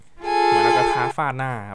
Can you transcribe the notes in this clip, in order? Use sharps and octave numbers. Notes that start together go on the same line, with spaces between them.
F4 G#4 A4 G#5